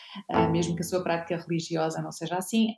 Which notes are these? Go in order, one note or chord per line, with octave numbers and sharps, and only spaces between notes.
F2 A2 A4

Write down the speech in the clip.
Uh, mesmo que a sua prática religiosa não seja assim.